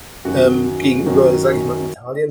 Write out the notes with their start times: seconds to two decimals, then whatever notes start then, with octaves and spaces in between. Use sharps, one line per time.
0.25 F#2 D#3 F#3 F#4
1.06 F#2 D#3 F#3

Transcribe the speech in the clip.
ähm, gegenüber, sage ich mal, Italien